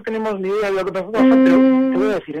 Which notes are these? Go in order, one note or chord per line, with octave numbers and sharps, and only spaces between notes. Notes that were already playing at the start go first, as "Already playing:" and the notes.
C4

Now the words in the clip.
tenemos ni idea de lo que va a pasar, pero te voy a decir, ¿eh?